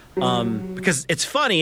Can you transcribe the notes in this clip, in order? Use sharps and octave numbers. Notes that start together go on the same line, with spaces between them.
F#3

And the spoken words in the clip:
um, because it's funny.